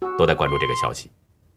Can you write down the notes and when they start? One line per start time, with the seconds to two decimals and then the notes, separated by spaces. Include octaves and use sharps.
0.02 F#4 E6
0.45 C6